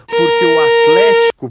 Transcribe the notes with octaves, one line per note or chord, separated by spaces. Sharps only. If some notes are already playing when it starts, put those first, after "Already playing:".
A#4